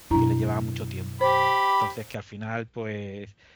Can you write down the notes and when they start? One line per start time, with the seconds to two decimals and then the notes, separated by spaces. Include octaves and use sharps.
0.10 F#2 B2 D4 E4 A#5
1.21 G4 C5 B5